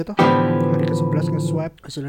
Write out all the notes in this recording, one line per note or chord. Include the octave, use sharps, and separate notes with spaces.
A2 D3 E3 F3 B3 G4